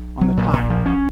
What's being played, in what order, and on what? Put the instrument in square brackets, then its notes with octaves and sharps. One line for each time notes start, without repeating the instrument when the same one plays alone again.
[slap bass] F#3
A#2
A#2
F3
C#4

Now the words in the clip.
on the top.